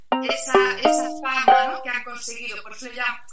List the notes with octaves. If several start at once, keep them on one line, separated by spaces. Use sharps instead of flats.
C4 A#5
E5
G4
D#4 F5
C5 F#5 G5